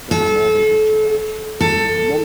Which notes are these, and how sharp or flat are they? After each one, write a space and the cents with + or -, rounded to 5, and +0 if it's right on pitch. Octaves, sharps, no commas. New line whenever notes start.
A4 -30
A4 +15